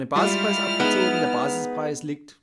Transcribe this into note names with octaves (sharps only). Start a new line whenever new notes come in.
G3 G#3 E4 F4 F6
B3 D#4 G#4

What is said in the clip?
dem Basispreis abgezogen. Der Basispreis liegt